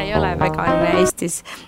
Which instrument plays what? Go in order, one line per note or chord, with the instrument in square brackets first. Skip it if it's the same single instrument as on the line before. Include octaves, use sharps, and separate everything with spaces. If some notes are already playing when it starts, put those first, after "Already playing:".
Already playing: [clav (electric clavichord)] D#3
D#2
D#3
[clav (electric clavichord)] C4 [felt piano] D#4
[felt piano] E4
D#4 F#4